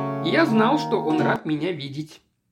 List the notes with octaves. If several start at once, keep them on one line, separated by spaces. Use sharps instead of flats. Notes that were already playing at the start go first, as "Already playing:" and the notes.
Already playing: C#3 F#3 A3 C#4
D#3 A#3
F#4
C#3 F3 A#3 A4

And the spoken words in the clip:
и я знал, что он рад меня видеть.